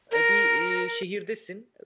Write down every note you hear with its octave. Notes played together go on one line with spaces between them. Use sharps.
A#4